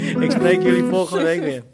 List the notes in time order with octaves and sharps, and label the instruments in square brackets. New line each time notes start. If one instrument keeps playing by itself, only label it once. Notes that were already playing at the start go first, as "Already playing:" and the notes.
Already playing: [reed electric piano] E3 G#3
[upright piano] B3
F#4
B3